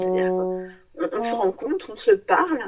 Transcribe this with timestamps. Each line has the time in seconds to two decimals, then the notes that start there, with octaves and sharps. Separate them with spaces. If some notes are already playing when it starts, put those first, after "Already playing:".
Already playing: F#3
1.17 A#3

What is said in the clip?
C'est-à-dire qu'on on se rencontre, on se parle,